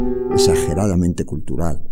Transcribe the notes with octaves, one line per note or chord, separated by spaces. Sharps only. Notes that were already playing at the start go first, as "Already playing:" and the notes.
Already playing: B2 G4
G4